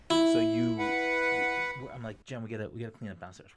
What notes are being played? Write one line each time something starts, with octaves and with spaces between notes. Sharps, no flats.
E4
B4 F#5